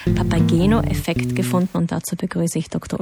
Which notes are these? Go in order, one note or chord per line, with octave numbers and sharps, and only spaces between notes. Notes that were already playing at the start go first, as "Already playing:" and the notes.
G1 A2 F3
G#2 E3 A#3
F1 D3
B2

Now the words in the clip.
Papageno-Effekt gefunden und dazu begrüße ich Dr.